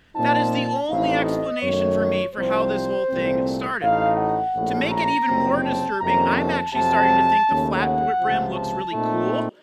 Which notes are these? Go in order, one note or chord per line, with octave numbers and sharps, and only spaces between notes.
A#2 F3 C4 D#4 A5
A1 A2 A3 C4 D#4 F5
D#5
F#2 D#3 A3 C#5
C2 C3 F3 C4 C5
C2 A#2 A3 C4
A1 A2 A3 D#4 F5
F#5
A#1 A2 A3
A#5
F#1 F2 C3 F#3 C4
A5
F2 C3 D#3 A#3 C#4 A#5
A5
F2 C3 F#3 C4 A5
D#2 C#3 A3 C#4
F#5
C#2 C3 F3
A5
A#2 A3 C4 D#4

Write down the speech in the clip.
That is the only explanation for me for how this whole thing started. To make it even more disturbing, I'm actually starting to think the flat brim looks really cool